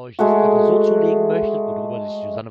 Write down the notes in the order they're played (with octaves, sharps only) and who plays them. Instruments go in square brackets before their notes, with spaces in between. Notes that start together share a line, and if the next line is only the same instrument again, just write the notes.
[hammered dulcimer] G#3 A3 F#4